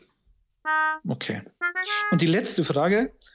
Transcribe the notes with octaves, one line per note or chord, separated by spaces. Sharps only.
D#4
F4
F#4
G#4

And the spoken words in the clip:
Okay. Und die letzte Frage,